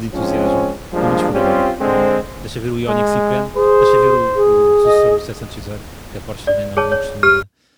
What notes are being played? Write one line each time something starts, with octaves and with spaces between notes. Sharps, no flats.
F3 G#3 C4 C#4
F3 G3 G#3 A#3 D4
G3 C4 C#4 F4 G4
D3 G#3 C4
G#3
G#4 C5
G#4
D#5
D5
G#4 C#5 A5
C#5
G4 F6